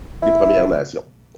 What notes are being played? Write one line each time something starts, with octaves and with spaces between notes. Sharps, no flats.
E4